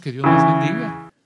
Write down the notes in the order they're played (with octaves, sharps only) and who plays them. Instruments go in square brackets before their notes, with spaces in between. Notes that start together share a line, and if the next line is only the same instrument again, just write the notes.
[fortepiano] C#3 E3